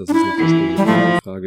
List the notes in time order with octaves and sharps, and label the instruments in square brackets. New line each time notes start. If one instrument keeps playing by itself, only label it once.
[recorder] D4
E4
[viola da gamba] E3
[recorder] G3
[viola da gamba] F3 [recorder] A3